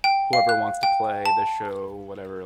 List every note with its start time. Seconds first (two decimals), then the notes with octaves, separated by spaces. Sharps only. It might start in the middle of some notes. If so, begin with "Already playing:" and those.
0.04 G5
0.33 F5
0.49 F#6
0.83 G5
1.25 A5